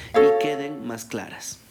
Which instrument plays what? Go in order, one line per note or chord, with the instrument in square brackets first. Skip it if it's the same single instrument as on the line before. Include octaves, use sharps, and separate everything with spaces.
[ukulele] F#4 A4 C#5 F5